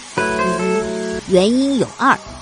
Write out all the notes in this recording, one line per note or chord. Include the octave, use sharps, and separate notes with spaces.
F#3 A3 E4 B4
C5
A4